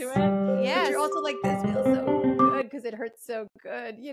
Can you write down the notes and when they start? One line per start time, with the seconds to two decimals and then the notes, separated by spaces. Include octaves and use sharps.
0.16 G3 G5
0.48 C5
0.80 G4
1.12 D6
1.44 G3 G5
1.64 G#3
1.76 C5
1.86 C4
2.07 D4 G4
2.24 C4
2.39 C4 D6